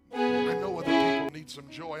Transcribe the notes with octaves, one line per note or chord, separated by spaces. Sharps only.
B3 G#4
C#4 E4 G#4